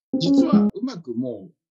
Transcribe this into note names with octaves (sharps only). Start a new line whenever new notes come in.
C4
C#4
C4
G#3